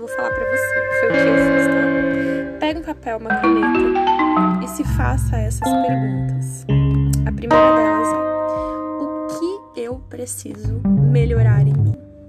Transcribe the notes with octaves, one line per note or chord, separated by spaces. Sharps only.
C5 D5
E3 C#4
G#3
E4
B3
F#4
G5
A5
D#4
F#3
C2 A2
C4 F5 A5
C3
C#2 C#3 G#3
D#4 C5
G#1
G3
C#3
C#2
A#2
C#3
G#2